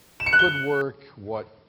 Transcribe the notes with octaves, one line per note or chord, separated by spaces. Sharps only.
E7
C#7
F#6
G7